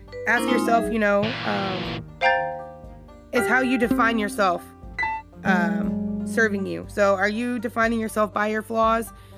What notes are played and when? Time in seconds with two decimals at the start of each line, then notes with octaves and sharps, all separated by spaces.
0.12 B4
0.36 A#3 C#4 D4 E4 A#4 C5
0.48 G#3 C4 D#4 F4 C6
0.65 F#3 G3 D#4 E5
0.78 G#4
1.23 A#2 E3
2.21 C5 F5 G5 A#5 G6 A6
3.36 G4 F6 B6
3.91 C4
4.99 A5 B6
5.46 F#3 G#3